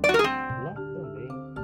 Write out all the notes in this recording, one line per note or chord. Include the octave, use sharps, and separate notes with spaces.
D5
F#4
A#4
G#4
C4